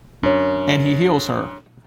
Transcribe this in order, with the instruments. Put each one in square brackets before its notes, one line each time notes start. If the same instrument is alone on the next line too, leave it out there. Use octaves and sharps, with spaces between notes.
[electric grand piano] F#2 [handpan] D4 C#5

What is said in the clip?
And he heals her.